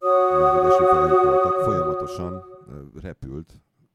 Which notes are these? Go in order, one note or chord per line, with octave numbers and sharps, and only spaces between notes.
F#4 C#5 D#6